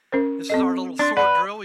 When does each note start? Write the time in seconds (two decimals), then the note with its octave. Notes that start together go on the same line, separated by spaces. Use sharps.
0.12 C#4 A#4 C5
0.50 C4 A4 D#5
0.99 D4 D5 C6
1.17 B4 D5 F#5